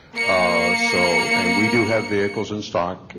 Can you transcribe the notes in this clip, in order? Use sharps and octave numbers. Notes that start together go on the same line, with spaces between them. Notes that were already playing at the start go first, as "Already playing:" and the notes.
A#3 C#7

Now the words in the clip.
Uh, So, and we do have vehicles in stock.